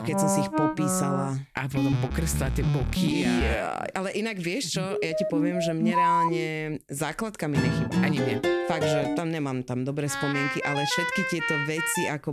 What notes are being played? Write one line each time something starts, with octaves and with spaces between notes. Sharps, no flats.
G3
D#4
F#3
C#4
B2
C#2
D2
A#1
D3
D#1
F#3
D4
B3
C#2
G#4
D#5
D4
E5
A3
B5
F4
D#2 A2 E3 C#4 G4 A5
A#2 F#3 E4 A5
B3 D4 E4 G4 G#4 C5
F4 C5 F5 G5
A#4 D#5 F5 F#5 A5
D4 F#5
C#4
C4
C5
G#5
B4
C5
A#4
A#4
A5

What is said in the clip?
Áno. keď som si ich popísala, A potom pokresla tie boky a... Ja, ale inak vieš čo, ja ti poviem, že mne reálne základka mi nechyba. Ani mne. Fakt, že tam nemám tam dobré spomienky, ale všetky tieto veci, ako